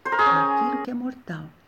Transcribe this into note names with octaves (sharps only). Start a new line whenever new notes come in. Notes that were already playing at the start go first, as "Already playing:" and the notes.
C5
A#4
G#4
C#4